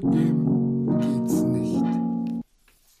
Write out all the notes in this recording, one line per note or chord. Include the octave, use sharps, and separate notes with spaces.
C#3 F#3 A#3
C#3 F#3 A#3
D#3 F#3 A#3 D#4
D#3 F#3 A#3 D#4
F3 A#3 C#4